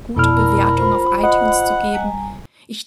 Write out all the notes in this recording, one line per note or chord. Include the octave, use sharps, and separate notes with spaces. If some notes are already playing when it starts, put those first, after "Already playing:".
F2 B2 E4 A4 D5 A5 B5 F6
A#4
F4 C5
D#5 F#5
G3 G#5 A#5